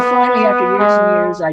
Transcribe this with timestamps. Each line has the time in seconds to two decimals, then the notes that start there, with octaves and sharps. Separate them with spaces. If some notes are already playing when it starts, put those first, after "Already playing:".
Already playing: B3
0.79 G#3